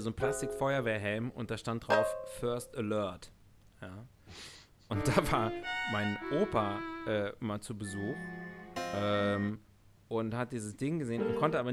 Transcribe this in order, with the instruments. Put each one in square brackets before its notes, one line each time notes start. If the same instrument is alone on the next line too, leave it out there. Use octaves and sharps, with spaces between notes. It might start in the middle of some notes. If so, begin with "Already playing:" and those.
[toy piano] C#4 F#4 G#4 C5 E5 D#6
[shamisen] C5 C#5 D#5
[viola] D3 D#4
F4
F#5 A#5
E4 F#4
E4
[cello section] F3 G#3 F#4 [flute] A6
[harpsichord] C4 F4 [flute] D#5
[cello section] G#3 B3 [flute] A#6
[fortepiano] G3 A4 [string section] A#3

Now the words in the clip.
so einen Plastikfeuerwehrhelm und da stand drauf First Alert. Ja. Und da war mein Opa äh, mal zu Besuch ähm, und hat dieses Ding gesehen und konnte aber